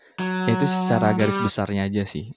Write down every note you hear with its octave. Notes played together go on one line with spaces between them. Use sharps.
F#3
G3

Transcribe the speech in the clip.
Ya itu secara garis besarnya aja sih.